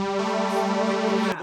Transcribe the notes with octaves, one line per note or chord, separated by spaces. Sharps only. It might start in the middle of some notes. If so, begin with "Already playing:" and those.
Already playing: G3
A3